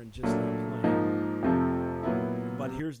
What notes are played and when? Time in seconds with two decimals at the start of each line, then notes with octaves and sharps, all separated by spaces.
0.23 A#2 F#3 A3 D4
0.84 G#2 F3 A#3 D#4
1.43 F2 C3 F3 A3 C4
2.03 A#2 F#3 B3 E4
2.64 C3